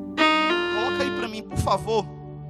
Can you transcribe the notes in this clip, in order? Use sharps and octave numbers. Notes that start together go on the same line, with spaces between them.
D#4
F4